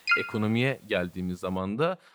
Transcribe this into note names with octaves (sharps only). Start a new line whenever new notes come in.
F6 C7 D#7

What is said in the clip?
Ekonomiye geldiğimiz zaman da